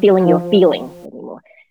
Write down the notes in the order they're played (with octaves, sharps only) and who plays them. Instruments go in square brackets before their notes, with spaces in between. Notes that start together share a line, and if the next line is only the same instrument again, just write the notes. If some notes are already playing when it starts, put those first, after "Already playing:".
[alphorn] F3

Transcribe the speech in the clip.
feeling your feeling anymore.